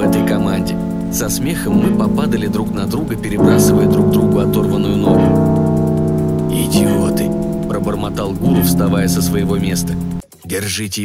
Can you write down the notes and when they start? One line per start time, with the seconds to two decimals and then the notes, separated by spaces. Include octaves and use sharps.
0.01 F3 A3 C#4
1.69 A#2 F3 G#3
3.37 G#2 D#3 F#3 A3 C#4
5.05 F#2 D#3 F#3 A3 C#4
6.74 E3 G#3 C#4 F4
8.42 F2 C#3 F3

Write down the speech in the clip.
этой команде. Со смехом мы попадали друг на друга, перебрасывая друг другу оторванную ногу. «Идиоты!»– пробормотал гуру, вставая со своего места. «Держите